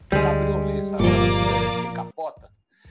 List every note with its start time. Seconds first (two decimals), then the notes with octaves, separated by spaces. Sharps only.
0.12 D2 G3 G#3
1.00 G1 A#2 F3 A#3 D5 D6